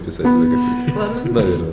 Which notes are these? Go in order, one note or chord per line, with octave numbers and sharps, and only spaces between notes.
B3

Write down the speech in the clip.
писать это как прикол. Ладно. Наверное,